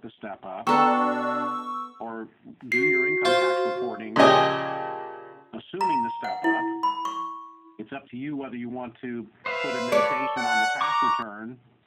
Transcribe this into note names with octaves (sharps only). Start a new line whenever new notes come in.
B2 B3 D4 A4 G5 A#5 C#6 E6
F#4 C7
F4 C5
A#2 C#3 F3 G4 D#5 G#5
A#5
F#5
E4
B5
C#6
B4 C5 E5 F5
A4 C#5 D5
F#5
A#5 C#6 D6 F#6